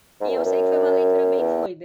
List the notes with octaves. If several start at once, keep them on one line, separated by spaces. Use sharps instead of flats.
G#2
F#2
E2
F#2
E2